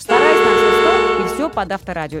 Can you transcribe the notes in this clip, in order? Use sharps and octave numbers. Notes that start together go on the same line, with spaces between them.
G#3 A#3 F#4 A4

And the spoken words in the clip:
Стараюсь на все сто и все под авторадио.